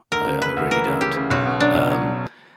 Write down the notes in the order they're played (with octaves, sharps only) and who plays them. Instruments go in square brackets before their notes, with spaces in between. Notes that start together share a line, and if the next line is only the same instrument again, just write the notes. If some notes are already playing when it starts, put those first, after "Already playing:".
[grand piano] D2 [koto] A#4
[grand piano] C#3
[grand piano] C#3 [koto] B4
[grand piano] D2
[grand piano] E3 [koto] A#4
[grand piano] C#3
[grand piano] C#3 [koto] G4
[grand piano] C#3
[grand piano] B1 [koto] F#4
[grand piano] B2
[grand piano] F#3 [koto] D4
[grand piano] B1
F#3